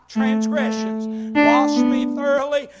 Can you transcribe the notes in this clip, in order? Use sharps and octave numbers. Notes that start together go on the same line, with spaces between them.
A3
A3
D4
B3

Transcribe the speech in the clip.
transgressions. Wash me thoroughly